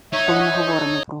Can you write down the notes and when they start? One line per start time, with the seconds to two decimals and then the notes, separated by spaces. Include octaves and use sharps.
0.12 D#4 C#5 E5
0.27 D#5 F#5
0.40 C#5 E5
0.53 C5 D#5
0.66 A4 C#5